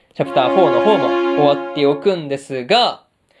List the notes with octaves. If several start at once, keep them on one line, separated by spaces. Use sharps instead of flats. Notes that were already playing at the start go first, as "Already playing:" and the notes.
C#4 F4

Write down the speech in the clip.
チャプター4の方も終わっておくんですが、